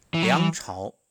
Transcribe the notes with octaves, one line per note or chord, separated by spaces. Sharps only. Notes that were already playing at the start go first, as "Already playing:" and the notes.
E3
F#3
E3